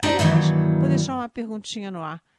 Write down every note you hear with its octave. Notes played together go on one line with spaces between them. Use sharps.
D4 D#4 G4 C5 D5 E5
G2 D#3 E3 F#3 A#3